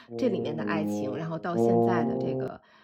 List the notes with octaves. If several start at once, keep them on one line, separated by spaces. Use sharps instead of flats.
A#2
G#2
A#2
C3